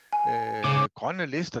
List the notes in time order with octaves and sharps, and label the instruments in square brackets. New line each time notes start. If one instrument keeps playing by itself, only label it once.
[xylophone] G#5
[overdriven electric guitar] C#3 [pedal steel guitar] D6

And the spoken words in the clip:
øh, grønne lister.